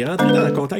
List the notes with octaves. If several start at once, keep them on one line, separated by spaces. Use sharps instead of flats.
D3 G#3 B3 D4 C5
B4
A4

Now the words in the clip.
est rentré dans le contact